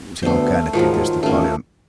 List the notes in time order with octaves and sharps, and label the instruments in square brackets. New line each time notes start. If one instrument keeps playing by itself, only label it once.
[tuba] D2 [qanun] A3 C5 [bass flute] B3
[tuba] G#2 [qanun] D#3 F3 F#3 [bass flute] F4
[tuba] G#1 [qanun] A3 A#3 [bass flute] C#4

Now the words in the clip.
silloin käännettiin tietysti paljon